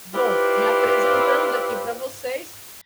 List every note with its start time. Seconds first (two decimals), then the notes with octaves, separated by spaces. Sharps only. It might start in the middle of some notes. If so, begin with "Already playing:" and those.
0.14 E4 F4 G4 B4 C5 D5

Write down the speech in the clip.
Bom, me apresentando aqui para vocês,